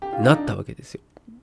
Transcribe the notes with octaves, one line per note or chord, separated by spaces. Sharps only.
G4
F4
D#4
D4